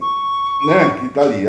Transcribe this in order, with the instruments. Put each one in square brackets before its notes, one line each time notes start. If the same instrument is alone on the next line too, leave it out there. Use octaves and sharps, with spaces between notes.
[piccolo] C#6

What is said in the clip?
né, que está ali.